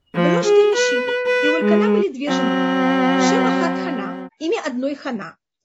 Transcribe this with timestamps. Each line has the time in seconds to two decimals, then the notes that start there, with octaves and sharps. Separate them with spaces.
0.15 F3
0.46 G#4
0.75 B4
1.26 B4
1.61 G#3
2.27 F#3 C4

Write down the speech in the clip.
Было что и у Элькана были две жены. Шема Хат Хана, имя одной Хана.